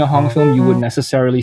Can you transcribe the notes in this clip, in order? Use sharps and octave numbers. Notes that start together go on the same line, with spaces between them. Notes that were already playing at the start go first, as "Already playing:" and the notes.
A#2
A4
F#3